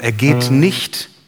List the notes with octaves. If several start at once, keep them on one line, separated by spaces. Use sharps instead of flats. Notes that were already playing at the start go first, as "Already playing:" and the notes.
B2